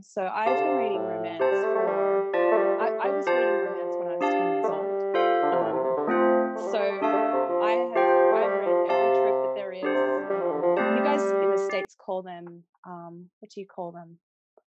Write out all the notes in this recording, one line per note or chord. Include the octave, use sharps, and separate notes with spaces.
C3 G4 F5 A5
D3
C3
A2
C3 G4 C5 A5
G3
A3
A3
G3
F3 F4 D5 A5
A3
G3
A3
G3
F3 G4 C5 A5
G3
F3
D4 G4 F5 A5
A3
G3
F4 A4 C5 F5
D3
C3
A2
C3
C3
D3
F3 A3 C4 F4 C5
A3
F3
G3
A3
G3
A3 D4 A4 F5 A5
G3
A3
C3
F3
F3 G4 C5 G5
A3
G3
F3
C3 G4 F5 A5
D3 D4 G4 C5
C3
C3
G3
G3
F3
D3
F3
G3 A3 C4 G4 C5 A5
G4